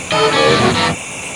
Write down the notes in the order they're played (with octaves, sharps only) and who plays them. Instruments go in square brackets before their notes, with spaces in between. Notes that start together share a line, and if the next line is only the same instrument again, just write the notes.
[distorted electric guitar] D3 E3 [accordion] A4 [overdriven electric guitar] D#5
[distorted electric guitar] C3 D5 [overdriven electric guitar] C#4
[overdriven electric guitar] C#3 A3 [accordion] G3 D6
[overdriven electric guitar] E2 A#2 [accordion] G#3 A#3 F#4
[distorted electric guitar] E2 G2 [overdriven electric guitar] E3 [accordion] A#5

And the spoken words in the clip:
Eh,